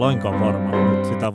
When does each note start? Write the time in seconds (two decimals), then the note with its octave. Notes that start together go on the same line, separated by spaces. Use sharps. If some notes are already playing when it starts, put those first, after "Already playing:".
Already playing: G2 G3 C4 D5
0.31 G2 G3 C4
0.72 G2 G3 C4 C5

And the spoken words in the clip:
lainkaan varma, mutta sitä